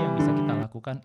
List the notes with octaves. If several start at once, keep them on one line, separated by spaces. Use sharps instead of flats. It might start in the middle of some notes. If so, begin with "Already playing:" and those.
Already playing: E3 G3
D3